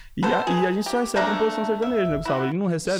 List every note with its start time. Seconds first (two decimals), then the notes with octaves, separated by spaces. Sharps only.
0.23 B3 A4 C5
0.47 G#4
0.86 G4
1.16 A3 A#3 D4
1.82 E5
2.25 E4 F#4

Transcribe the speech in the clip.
E, a, e a gente só recebe composição sertaneja, né, Gustavo? A gente não recebe.